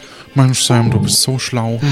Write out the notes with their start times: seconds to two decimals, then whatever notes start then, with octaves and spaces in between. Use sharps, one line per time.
0.70 F4 G#5 A5
0.86 G2 B2 D3 G3 G#3 A#3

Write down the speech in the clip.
Mensch, Sam, du bist so schlau.